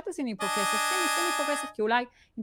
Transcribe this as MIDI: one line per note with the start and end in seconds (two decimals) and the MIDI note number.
0.41 1.68 62
0.41 1.68 75
0.41 1.68 80